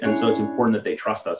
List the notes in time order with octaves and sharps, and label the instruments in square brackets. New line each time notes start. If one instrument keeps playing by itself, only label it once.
[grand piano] C#4 E4 [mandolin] D4 G#4 C#5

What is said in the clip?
And so it's important that they trust us.